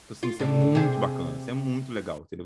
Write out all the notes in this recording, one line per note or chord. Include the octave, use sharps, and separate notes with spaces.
F4
A2 D4
C3 G#4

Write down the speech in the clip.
Então, assim, isso é muito bacana, isso é muito legal, entendeu?